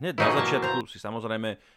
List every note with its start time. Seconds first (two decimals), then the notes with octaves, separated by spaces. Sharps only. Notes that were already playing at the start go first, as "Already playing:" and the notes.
0.18 C#3 E3 F#3 D#4 E4 D#5
0.37 B2 A#3 E5 A5
0.62 C5 A#5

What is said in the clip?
Hneď na začiatku si samozrejme